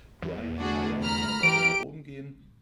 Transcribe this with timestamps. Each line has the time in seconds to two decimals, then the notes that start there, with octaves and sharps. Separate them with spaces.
0.22 E2
0.59 D2 D4 F#4 G#4
1.02 A#5 B5 F6
1.43 E3 G4 D7